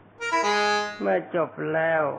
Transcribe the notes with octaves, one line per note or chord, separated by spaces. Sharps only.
A#4
E4
G#3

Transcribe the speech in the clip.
เมื่อจบแล้ว